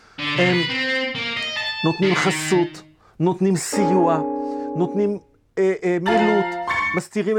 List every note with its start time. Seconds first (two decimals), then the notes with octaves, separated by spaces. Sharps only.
0.19 D3
0.36 C3
0.49 B4
0.70 C4
1.15 A#3
1.37 D#5
1.57 A5
2.02 D#3
3.72 C4 D4 G#4 A#4 C#5 G#5
6.06 F3 F5 A5 A#5 A6 F#7
6.67 C6 C#6 A6 C#7